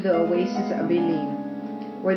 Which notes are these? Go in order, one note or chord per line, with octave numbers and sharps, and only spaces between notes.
G#3 F5
B3
G#3 F#5
C#3
D4 G#5
G#5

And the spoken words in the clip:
the oasis of Elim, where